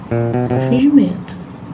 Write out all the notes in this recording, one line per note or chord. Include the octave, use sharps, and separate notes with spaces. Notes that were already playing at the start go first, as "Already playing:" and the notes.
A#2
B2
B2
C3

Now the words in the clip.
Isso é um fingimento.